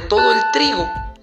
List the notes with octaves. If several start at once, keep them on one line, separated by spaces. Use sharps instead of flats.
A5 F#6